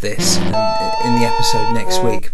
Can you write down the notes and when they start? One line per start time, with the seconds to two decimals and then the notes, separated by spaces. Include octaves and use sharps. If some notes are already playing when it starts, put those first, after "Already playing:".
0.19 G2 F3
0.54 E5 A5
1.00 A#4
1.88 F#3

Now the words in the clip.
this and in the episode next week,